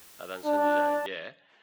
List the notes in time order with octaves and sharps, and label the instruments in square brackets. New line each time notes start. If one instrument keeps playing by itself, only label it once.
[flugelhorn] D4